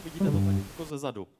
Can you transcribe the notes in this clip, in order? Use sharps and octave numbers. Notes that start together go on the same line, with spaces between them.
G3
D3
G2